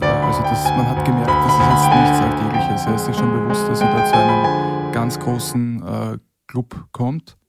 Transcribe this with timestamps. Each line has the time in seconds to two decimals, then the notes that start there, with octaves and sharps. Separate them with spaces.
0.02 D2 D5
0.22 B5
0.33 D2
0.44 G5
0.65 D2 G#5
0.96 D2
1.27 D2 B5
1.49 B5
1.60 D2
1.71 B5
1.83 G5
1.91 D3 G#5
2.23 D2
2.54 F2 G5
2.87 G#3
3.17 G#3
3.50 G#3
3.81 G#3 G5
3.97 G5
4.12 F3 G#5
4.29 B5
4.44 D3 G#5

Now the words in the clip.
Äh, also das, man hat gemerkt, das ist jetzt nichts Alltägliches. Er ist sich schon bewusst, dass er da zu einem ganz großen äh, Club kommt.